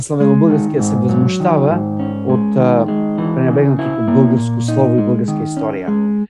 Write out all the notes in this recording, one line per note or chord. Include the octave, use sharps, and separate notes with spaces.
G#3
D#3
G#2
F#3
D#3
G#2
C#4
G#3
D#3
G#3
E3
C#3
E4
A#3
A#2
D#4
G#3
D#3
C#4
G#3